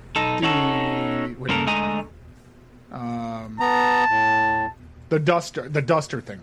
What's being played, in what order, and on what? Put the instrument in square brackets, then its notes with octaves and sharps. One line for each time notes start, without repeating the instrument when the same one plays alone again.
[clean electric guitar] B1 D#4 A4
C#4 D#4 F#4 A4
G2 C#3 A#3 A4 A#4
D3 G#3 A3 D#5 G#5 A#5
[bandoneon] B3 A#5 [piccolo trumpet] A5
[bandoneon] A2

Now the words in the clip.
the wait a minute. Um the duster the duster thing.